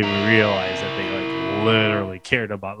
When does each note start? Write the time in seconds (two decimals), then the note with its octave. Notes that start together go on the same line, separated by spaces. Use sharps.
0.03 E4 A#4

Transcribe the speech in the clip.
even realize that they like literally cared about